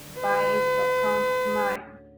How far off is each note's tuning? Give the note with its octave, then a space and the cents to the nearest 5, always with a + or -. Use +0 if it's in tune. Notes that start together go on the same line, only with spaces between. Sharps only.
B4 +45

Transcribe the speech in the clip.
by his subconscious mind